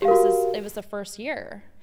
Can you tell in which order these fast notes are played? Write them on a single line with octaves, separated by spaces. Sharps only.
G4 F5 A#4 F#4